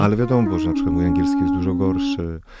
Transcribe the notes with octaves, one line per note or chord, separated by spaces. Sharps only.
F4
D#4
C#4
C4
C#4